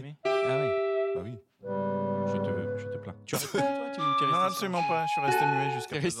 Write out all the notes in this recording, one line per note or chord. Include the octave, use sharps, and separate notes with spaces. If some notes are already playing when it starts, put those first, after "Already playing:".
G4 E5
G#2 C#3 G3 B3 B4
C#4
D6
G#5
F#4 A4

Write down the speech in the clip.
aimais? Ah ouais? Bah oui. Je te, je te plains. Tu as répondu, toi tu, ou tu es Non, resté absolument silencieux? pas. Je suis resté muet jusqu'à T'es présent.